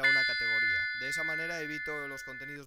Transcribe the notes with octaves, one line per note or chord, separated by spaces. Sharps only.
F#6 A6 C7